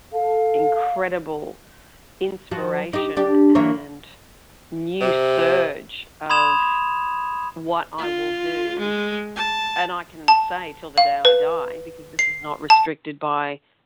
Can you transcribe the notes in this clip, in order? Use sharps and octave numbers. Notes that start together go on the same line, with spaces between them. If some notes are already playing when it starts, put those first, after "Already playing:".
A4 F5
F3 F#4
D#4 G4
D4 G4
E3 A#3 C#5
C3
B5 C6 D#6 G#6 E7 F7
F4
G#3
A5
A5
F5
B4
C7
A5